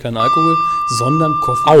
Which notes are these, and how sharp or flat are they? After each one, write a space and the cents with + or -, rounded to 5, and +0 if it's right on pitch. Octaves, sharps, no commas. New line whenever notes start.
D6 +20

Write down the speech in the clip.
keinen Alkohol, sondern Koffein.